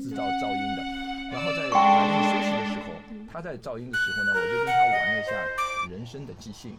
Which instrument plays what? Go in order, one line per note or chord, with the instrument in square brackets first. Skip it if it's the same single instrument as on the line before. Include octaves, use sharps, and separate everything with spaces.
[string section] F#5
D5 E6
[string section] G#3 D4 A4 [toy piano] G5 C6 C#6
[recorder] F#6
A#4
F#5
D#5
C5
D6